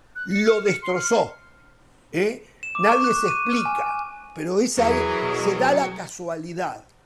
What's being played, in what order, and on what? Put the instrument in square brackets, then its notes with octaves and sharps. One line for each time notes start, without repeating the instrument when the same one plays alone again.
[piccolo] F#6
C#7
F6
C#7
C6
F6
[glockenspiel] E7
D6
C#6
F#6
D#7
F6
G#5
G#5
[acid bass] E2 [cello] E3 A#4 [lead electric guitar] F#3 [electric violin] G#4
[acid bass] B2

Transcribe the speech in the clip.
Lo destrozó. ¿eh? Nadie se explica, pero esa es, se da la casualidad.